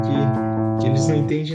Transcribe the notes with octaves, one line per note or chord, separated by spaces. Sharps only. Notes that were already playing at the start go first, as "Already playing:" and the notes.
Already playing: A2
A2
A2
A2
A2
E3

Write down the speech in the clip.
que que eles não entendem